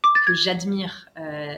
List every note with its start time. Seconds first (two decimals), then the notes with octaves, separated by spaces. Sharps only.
0.04 D6
0.15 A6
0.27 G#6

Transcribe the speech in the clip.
que j'admire,